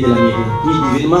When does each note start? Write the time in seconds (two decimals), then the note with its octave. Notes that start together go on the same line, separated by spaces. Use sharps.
0.02 C4
0.16 C5
0.32 F#3
0.48 A#4
0.67 A4
0.82 F#3